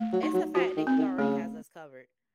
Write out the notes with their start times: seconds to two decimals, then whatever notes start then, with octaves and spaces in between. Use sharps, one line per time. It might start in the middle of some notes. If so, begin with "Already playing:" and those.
Already playing: A3
0.12 F#3
0.23 D#4
0.33 F#3
0.55 F3 F#4
0.76 D#3
0.87 C4
0.98 D#3
1.18 C#3 A3